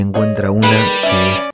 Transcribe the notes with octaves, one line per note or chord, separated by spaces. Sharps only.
G#4 C#5 D#5
D#3 G3 A#3 G#4 B4
C#4 D5 E5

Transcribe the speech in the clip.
encuentra una que es